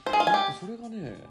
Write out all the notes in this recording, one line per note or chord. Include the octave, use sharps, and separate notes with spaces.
C5
G#4
F4
G#5
G4